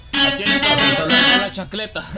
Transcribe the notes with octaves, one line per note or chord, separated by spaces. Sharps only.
C#4
C#4
D4
C#4
B3
C#4
B3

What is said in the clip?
¿A quién le pasa a, la chancleta?